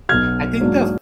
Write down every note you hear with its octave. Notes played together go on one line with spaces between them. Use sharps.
B1 B2 F#3 F6 G#6
G#2 F#3 A#3 D4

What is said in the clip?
I think the